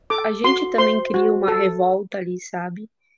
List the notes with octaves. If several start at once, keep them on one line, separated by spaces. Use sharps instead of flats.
A4 D6
F#4 C6
C5 C6
F#4
A4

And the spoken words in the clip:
a gente também cria uma revolta ali, sabe?